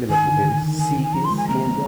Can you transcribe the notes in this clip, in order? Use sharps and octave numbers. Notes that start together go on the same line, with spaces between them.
D#3 G#5
D3
D#3
D#3
D#3 G#5
D#3
G#5
F3 A#5
C6
G#3
G#5
A#3 A#5
C4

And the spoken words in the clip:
de las mujeres, sigue siendo